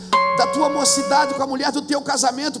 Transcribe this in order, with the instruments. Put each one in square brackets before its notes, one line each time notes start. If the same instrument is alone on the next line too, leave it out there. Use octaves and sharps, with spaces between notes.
[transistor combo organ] C#5 [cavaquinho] C6